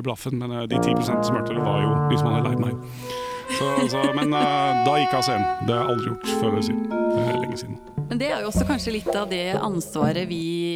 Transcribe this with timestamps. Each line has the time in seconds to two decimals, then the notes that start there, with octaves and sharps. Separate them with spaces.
0.70 A#1 A#3
1.06 A#2 G#3
1.48 D3
2.42 B2
3.02 B4
3.47 C5
3.92 D5
4.34 F#4
5.72 F#4 E6
6.23 A3 C4 G#4 A4 G5
6.54 A3 B3
6.90 A#3 F4 D#5 A#5
7.26 F#4 A5
7.98 D3
8.29 C5 C#5 D#5 E5
8.55 A#1 F2 F#3 D#5 C#6
9.06 F4 A#4 B4 C#5 E5 G5
9.53 D3 G#3 G#4 C#5
10.00 C#3 F#3 A3 C#4 B4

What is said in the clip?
i blaffen. Men uh, de 10 som hørte det, var jo de som hadde leid meg inn. Så, så, men uh, da gikk jeg av scenen. Det har jeg aldri gjort før eller siden. Det er lenge siden. Men det er jo også kanskje litt av det ansvaret vi